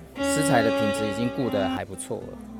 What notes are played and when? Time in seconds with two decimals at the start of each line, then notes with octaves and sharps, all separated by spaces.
0.17 C#4
1.44 C4